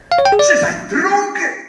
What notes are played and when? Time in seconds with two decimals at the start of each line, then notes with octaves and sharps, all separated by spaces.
0.12 F5
0.18 C#5
0.25 G5
0.32 G#4
0.39 D5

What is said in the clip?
Ze zijn dronken.